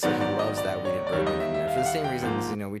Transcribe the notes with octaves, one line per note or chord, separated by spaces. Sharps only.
G#2 D#3 F#3 B3 D5
D5
D#5
D5
C#5
D5
D#2 D#3 G3 C#5
D#5
E5
E5
F5
F5
F#5
G5
G#2 F3 A#3